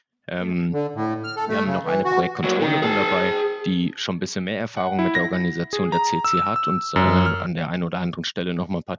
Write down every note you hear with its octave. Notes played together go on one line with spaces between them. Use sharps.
D3
A2
F6
A4
A3
C#3
E3
F#4
A#2 F#3
D#3
G#4 A5
F#5
E4
A#6
G#4
A#5
E6
E6
F#2
F6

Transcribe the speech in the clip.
Ähm, wir haben noch eine Projektcontrollerin dabei, die schon ein bisschen mehr Erfahrung mit der Organisation der CC hat und äh, an der einen oder anderen Stelle noch mal ein paar